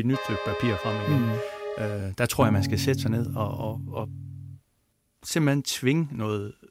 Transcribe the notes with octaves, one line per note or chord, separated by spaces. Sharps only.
G#4 C5 D5 D#5
G2 C#3 A#3 C#4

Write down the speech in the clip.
et nyt stykke papir frem igen. Mm. Øh, der tror jeg, man skal sætte sig ned og, og, og simpelthen tvinge noget